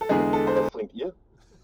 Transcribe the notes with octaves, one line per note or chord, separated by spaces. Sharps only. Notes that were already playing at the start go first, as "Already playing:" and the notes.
A4
E2 D3 G#3 G#4
A4
C5